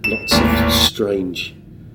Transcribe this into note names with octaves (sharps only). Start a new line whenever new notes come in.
E7
G#1 D#2 A2 E3